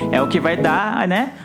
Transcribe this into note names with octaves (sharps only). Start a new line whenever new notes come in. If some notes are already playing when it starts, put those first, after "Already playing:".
Already playing: A2 E3 G#3 B3 B5
E6
C#3 G#3 B3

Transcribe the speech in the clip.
É o que vai dar, né?